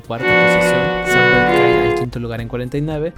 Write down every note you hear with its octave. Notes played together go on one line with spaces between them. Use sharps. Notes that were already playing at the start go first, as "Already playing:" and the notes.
F3 B3 D4 F#4
F#4
D3 F#3 B3 D4 F#4
F4 G#4